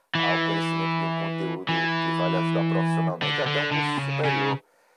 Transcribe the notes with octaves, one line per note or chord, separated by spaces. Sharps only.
E3
E3
D3
D3
D3
C#3
C#3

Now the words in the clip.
ao conhecimento de um conteúdo que vai lhe ajudar profissionalmente, até um curso superior.